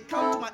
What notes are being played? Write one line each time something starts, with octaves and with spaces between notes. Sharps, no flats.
C4 E4 A4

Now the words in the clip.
come to my